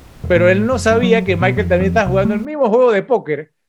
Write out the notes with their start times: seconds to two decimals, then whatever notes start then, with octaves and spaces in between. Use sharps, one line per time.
0.24 E1
0.36 A2
0.72 F1
0.90 G2
1.03 F#3
1.27 G1
1.41 B2
1.57 F2
1.80 F2
2.06 C2
2.25 A3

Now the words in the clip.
Pero él no sabía que Michael también está jugando el mismo juego de póker